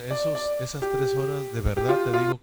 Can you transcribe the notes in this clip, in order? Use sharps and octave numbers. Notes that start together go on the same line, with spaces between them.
D5
D5
G4
G4
F4
F4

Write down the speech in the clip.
esos, esas tres horas, de verdad te digo